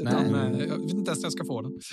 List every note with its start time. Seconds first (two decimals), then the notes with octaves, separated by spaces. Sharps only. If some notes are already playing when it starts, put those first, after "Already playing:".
0.08 G3 G#3 C4 F4 A4